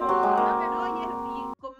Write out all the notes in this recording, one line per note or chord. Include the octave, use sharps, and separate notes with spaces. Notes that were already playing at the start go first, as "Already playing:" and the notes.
Already playing: A#3 C4
F#3
G#3
A#3